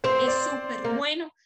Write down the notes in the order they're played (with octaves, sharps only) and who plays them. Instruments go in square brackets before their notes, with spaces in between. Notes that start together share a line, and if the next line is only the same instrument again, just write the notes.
[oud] C4 [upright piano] C5
[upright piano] D5
[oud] A#3